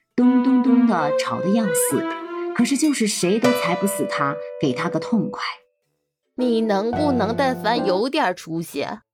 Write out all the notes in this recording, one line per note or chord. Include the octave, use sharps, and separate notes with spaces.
B3
A#3
C5
B4
E4
F4
B4 D5 E5
D#4 E4 A#4
G2 F3 E5 F#5
D4 E4 F4 C5 G5